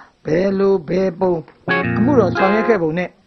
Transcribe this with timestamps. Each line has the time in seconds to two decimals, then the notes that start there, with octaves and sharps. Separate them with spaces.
1.68 F3 C#4 F#4 G#4 C#5
1.82 F2 A#2
2.35 F4 G#4 C5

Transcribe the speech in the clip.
ဘယ်လိုဘယ်ပုံအမှုတော်ဆောင်ရွက်ခဲ့ပုံနဲ့